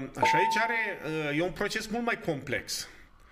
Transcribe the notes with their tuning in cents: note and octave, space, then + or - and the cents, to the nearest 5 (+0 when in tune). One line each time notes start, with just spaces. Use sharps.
A5 +35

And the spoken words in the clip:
Și aici are, uh, e un proces mult mai complex.